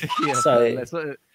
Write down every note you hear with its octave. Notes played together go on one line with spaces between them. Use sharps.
B5
D#6
E6
G#5
E6